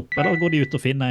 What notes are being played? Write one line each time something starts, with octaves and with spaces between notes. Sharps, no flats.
B6
F#5
B6